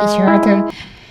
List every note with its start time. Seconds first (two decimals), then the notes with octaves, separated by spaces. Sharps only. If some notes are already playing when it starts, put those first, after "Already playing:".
Already playing: G#3
0.28 E4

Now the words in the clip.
ich hörte,